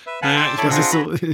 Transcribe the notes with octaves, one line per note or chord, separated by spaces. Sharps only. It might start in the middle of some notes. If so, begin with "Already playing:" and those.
B4 E5
B4 F5 F#5 G#5 A5 B5
D5 G5 C6 D6 E6
E4 A4 C#5 A5 B5 D6
C4 D4 F4 G#4 D#5 F#5
F#4 B4 A#5 B5